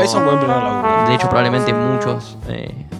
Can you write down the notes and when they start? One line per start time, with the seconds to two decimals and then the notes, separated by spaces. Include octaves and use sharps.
0.13 C#4
0.48 B3
0.83 A3
1.19 F#3
1.52 G#3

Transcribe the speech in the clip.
Es un buen primer laburo. De hecho, probablemente muchos eh,